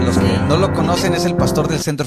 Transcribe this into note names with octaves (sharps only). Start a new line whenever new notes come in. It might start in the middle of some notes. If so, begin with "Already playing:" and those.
Already playing: F2 G3
G1
D3
G3
F3
C2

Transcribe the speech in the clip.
los que no lo conocen, es el pastor del Centro